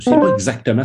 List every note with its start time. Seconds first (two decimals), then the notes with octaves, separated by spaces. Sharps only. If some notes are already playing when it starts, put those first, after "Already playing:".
0.07 B3
0.12 D#4
0.17 D4
0.22 C5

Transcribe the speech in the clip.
souviens pas exactement